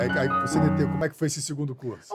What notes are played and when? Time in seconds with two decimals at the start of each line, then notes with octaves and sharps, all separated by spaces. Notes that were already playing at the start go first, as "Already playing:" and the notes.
Already playing: F#2 C#3
0.09 F#6
0.30 D#6
0.51 F#2 D#3